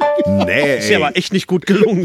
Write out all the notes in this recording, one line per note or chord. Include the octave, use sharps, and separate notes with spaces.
D5 A5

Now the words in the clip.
Nee, Ist ja aber echt nicht gut gelungen.